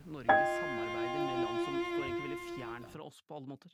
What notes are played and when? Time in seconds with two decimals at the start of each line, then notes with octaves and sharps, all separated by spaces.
0.29 F4 D#5 G5 G#6